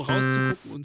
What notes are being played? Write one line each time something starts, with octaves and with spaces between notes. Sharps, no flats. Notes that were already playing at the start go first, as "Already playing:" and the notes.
C3